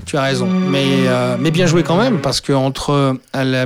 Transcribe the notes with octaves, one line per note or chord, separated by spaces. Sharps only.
F#3 D6
C#3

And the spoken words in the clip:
Tu as raison, mais, euh, mais bien joué quand même, parce que entre euh, la